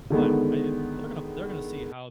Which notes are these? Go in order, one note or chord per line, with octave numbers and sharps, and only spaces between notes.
D3 D#3 G#3 B3